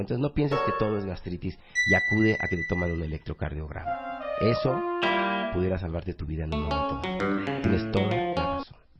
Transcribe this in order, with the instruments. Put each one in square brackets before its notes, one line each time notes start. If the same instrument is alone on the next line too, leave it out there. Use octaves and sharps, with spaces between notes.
[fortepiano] F#4 A#4 [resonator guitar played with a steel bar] A4 C#5
[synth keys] B6
[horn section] C4 C#4 F5
D5 D#5
F4
[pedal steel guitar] G3 A#3 E4
[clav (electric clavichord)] A3
C#4
F#3
G2
C#3
A2
F#3
F3
C#4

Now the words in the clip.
entonces no pienses que todo es gastritis y acude a que te toman un electrocardiograma. Eso pudiera salvarte tu vida en un momento dado. Tienes toda la razón.